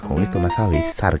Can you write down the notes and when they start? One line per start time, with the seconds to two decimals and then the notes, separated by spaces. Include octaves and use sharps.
0.03 G#2
0.17 F#3
0.35 F4
0.50 A#5
0.73 E4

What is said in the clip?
con esto más a besar,